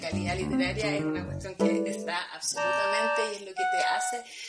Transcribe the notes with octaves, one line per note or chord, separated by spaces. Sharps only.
G2
C#2
D2
C4
C2
D3
D#3
F#2
F#1
G3 G#3 E4 A4 B4 D5
D5 A5 A#5 G6
F#5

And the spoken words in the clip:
calidad literaria es una cuestión que está absolutamente y es lo que te hace